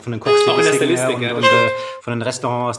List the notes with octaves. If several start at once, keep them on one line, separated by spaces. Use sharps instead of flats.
G#4
C5